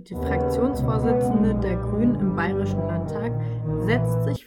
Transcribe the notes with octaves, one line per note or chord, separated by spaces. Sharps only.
D#2 C#3 B3
C#2 B2
B3
B1 A#2 G#3
G3
G1 G2 G#3
G3
G1 G2 G3
E3
A#1 A#2 D#3
D#3
A#1 A#2 D#3
E3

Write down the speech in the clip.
die Fraktionsvorsitzende der Grünen im Bayerischen Landtag, setzt sich